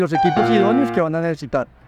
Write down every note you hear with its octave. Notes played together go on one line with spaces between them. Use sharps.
G5
F#5
A#2 F5